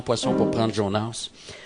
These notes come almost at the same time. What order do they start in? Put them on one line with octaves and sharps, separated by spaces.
C4 G3 D#3